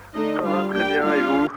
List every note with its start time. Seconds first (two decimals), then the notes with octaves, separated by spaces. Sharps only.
0.14 D3 A3 D4 D#4 D#5
0.44 G3 D4 F4 F5
0.74 G3 A#3 D4 G4 G5
1.03 G3 D4 F4 F5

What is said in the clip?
Ça va très bien, et vous?